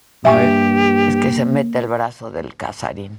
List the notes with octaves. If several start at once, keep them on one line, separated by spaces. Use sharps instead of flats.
G2 A#3 G4 E5 G#5 C#6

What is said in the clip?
A ver. Es que se mete el brazo del casarín.